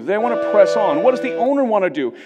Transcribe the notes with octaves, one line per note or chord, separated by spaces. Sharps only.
E3 D5